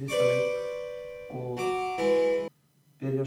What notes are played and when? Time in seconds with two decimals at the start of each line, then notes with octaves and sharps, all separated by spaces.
0.08 B4 C5 D5 C#6 D6
1.57 F#3 D6
1.98 E3 G#3 E4